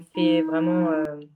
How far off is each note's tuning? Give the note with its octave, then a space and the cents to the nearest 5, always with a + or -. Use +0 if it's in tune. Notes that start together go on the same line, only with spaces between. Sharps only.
D#4 +30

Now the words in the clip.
fait vraiment